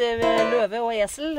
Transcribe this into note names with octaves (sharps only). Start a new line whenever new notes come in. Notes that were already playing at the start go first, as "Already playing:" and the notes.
E4 C5 E5
B4 D5